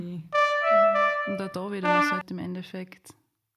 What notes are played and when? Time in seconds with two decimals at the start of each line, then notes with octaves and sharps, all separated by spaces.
0.33 D5
0.63 E5
0.94 D5
1.84 D4